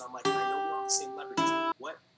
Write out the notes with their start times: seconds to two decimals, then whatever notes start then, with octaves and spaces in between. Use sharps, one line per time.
0.25 G4
1.37 E4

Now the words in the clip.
I'm like I know we don't have the same leverages, but what